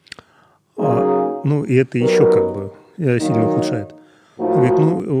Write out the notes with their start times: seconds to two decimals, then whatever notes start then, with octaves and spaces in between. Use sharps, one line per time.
0.78 C#3 F#3 A#3 D#4 G#4
1.98 F#3 B3 D#4 G4 A#4
3.19 D#3 F#3 A#3 D#4
4.39 A2 F3 A#3 D#4 F#4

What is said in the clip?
А, ну, и это еще как бы э, сильно ухудшает. Она говорит, ну...